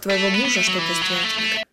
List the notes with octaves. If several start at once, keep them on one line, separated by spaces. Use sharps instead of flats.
A3
B3
B3
A3
F#3
E3
F#3
A3
A3